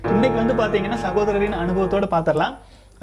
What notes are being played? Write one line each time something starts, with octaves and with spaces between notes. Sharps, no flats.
A#2 D#3 A4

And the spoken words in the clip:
இன்றைக்கி வந்து பார்த்தீங்கன்னா சகோதரரின் அனுபவத்தோட பார்த்துடலாம்